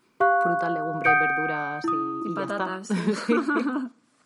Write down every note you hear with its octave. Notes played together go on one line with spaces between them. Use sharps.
G4 F5 C#6 F#6
F#5 D#6 G6 C#7 D7
E4 D#6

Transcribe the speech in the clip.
frutas, legumbres, verduras y, y, patatas.